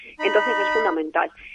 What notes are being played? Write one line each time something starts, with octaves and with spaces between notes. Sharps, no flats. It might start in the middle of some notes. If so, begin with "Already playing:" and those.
D#4 B5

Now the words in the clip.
Entonces es fundamental.